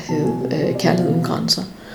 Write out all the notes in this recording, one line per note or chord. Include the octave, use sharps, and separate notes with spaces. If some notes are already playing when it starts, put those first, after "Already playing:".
B2 A5
B2 G#5
C3
C3 B4
C5
B2
D5
B2 E5
C3 F5
E3